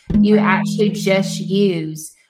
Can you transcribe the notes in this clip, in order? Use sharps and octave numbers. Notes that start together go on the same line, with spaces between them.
E3 G#3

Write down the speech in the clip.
You right. actually just use